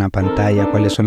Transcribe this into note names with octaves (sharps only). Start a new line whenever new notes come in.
D#3 C4 A4 A#4
B3 C4 D4 D#4 A4